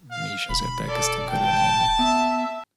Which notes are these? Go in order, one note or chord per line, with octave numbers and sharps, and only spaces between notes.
F5
E1 B5
A4 D5
G5 A5
B3 E5